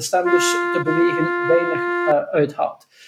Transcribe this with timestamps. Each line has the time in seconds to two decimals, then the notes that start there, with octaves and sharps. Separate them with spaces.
0.24 F4
0.85 F4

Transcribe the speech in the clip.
stembus te bewegen, weinig uh, uithaalt.